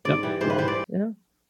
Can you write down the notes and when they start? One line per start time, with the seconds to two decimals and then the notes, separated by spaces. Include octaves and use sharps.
0.05 G#2 D5
0.23 E3 G3
0.41 G#2 C5
0.50 B4
0.58 E3 G3 C5
0.68 D5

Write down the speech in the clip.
Yep, Yeah, yeah.